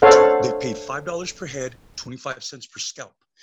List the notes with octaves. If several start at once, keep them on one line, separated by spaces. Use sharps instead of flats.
A4 C5 C#5 F5 F#5